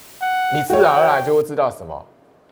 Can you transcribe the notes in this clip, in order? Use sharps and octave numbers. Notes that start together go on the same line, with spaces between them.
F#5
F#4 C#5 G5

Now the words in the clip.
你自然而然就会知道什么